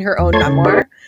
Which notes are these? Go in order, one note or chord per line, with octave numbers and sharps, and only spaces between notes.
E2
A3 C#5 A5 C6 G#6
C#3
D#4 G4 G#4 B4 D5